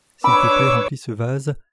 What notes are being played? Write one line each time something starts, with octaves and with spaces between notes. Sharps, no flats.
D4 B4 C#5 B5 D6 E6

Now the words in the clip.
S'il te plaît, remplis ce vase,